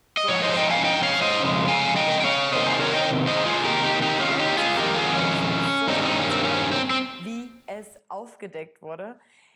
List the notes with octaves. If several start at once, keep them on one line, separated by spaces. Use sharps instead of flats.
D#5
G#2 F3 C#5
C5 D#5
D#5 G5
F5 G#5
D#5 G5
C#5 F5
C5 D#5
F2 C#3 G#3
F5 G#5
D#5 G5
G5
C#5 F5
C3 D#3 A#3 C5 D#5
G#4 C5
A#4 C#5
D#5 G5
C5 D#5
F4 G#4
C3 D#3 A#3 G4 A#4
D#4 G4
D#4 G4
C#4 F4
D#4 G4
F4 G#4
F2 D#3 G#3 G4 A#4
F4 G#4
C#4
G2 D#3 G3 A#3 C4 D#4
C4 D#4
C#4
C4
C#4
C4
C4